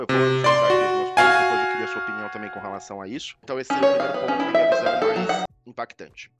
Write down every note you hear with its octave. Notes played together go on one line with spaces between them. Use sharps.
C3
D5 C6
F#4
F#4 F5 G#5
C#4
C#5
F5
B3
C#4
E4
E5
C5
F5
A4
F#3
F#5